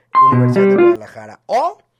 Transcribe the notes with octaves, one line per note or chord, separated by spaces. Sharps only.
C6
B2
G3
F4